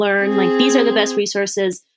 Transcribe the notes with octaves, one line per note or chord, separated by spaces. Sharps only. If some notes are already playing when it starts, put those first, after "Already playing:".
C4 G#4